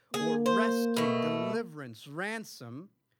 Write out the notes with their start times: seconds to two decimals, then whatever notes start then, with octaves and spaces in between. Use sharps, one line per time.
0.14 A#3 G#4
0.46 C5
0.97 B2 A3